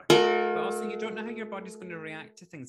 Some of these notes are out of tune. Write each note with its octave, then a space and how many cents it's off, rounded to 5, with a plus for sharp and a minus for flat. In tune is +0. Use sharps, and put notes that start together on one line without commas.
A3 -35 F#4 -45 A#4 +0